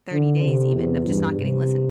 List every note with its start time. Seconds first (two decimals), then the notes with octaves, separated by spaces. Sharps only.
0.11 D3
0.43 C3
0.75 E2
1.08 G2
1.39 C3